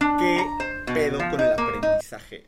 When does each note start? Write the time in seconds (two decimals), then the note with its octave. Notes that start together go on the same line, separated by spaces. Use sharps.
0.01 D4
0.38 A#5
0.60 C5
0.87 B2
1.20 F3
1.39 D#4
1.58 A#3
1.83 D#4